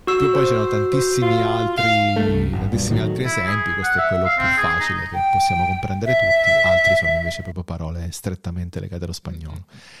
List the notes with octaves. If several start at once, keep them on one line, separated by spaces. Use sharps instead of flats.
F#4 E6
C5
C5
F4
F5
A3
C2
G#1
B1 G2 A#2
A2 D#3 F3 F#3
E4
G#4
F#5
E5
F5
C4
G#4
D#4
G5
E5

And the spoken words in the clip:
poi c'erano tantissimi altri, tantissimi altri esempi, questo è quello più facile che possiamo comprendere tutti, sì. altri sono invece proprio parole strettamente legate allo spagnolo.